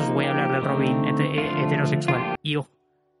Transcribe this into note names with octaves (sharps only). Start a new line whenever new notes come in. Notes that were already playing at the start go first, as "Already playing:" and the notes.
Already playing: F3 A#3 D#4
G4
D3 A3 C4 D#4
D3 F3 A3 D4 F4
F4
F3 A#3 D4 G4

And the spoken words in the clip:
os voy a hablar del Robin eh, heterosexual. Y